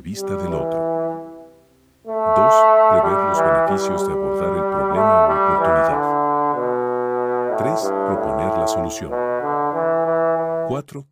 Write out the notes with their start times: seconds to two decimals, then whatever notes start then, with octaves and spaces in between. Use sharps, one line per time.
0.16 G3
0.49 E3
2.07 A3
3.03 G3
3.35 E3
3.67 G3
3.99 G3
4.94 A3
5.27 G3
5.59 E3
5.91 D3
6.55 B2
7.50 A2
7.82 G2
8.14 A2
9.09 B2
9.42 D3
9.73 E3
10.06 E3
10.38 E3